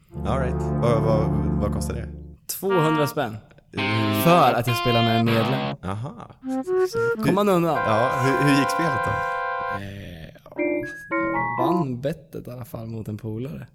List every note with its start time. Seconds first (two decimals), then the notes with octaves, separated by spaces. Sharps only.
0.15 D2 F3
2.70 A#3
3.78 C3
4.69 F4
5.27 C#2
6.44 C4
6.66 F#4
6.93 A#4
7.17 A3
7.75 B4 C5 F5 G5
10.57 D4 D#4 F4 D5 C7 D7
10.83 G#6
11.11 E4 C#5 C6 F6 A#6 C#7
11.34 G#5 A#5 C#6 B6
11.57 E4 F4 F5 A5 B5 C6